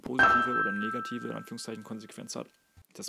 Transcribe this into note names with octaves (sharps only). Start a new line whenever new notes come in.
E6 G6